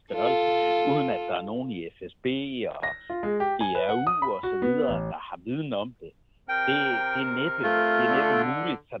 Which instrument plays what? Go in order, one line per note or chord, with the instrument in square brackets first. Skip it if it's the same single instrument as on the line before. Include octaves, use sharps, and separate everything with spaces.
[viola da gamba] F4 A4
[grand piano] A#6
F4
G#3
G4
G#5
B4
F#5
D#6
B5
F#4
B3
A1
[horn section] C3 A#4 [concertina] G5
[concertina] A3 F4
[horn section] D3